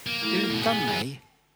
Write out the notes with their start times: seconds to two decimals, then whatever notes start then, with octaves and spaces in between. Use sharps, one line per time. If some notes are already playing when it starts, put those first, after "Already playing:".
0.07 A#3
0.23 A2 A#3
0.50 D#2 B2
0.62 B3 G#4
0.88 E3 B4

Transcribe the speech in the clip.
utan mig